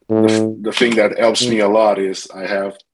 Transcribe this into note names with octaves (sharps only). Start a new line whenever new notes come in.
A2
B2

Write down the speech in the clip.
the the thing that helps me a lot is I have